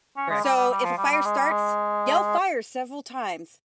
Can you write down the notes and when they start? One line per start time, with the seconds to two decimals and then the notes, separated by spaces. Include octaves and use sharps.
0.17 C#4
0.30 G#3
0.44 G3
0.56 G3
0.71 G3
0.84 F3
0.97 G3
1.11 G3
1.25 G#3
1.37 G3
1.50 G#3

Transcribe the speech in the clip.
Correct. So if a fire starts, yell fire several times.